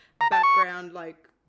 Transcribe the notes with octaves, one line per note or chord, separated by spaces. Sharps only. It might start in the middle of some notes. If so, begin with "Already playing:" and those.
A#5
A5
C#6